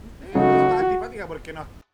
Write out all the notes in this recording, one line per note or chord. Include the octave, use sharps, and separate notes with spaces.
C#3 F#3 A3 D#4 F#4